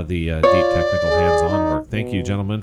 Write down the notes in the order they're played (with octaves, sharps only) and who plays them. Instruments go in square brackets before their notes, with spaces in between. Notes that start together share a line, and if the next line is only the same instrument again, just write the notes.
[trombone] F4 [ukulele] C#5 [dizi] D5
[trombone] G#4
D#4
B2